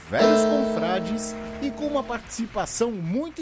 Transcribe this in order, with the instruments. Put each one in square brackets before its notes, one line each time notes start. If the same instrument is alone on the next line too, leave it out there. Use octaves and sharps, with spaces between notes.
[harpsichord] D#3 A3 A4 B4 C5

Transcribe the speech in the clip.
Velhos Confrades e com uma participação muito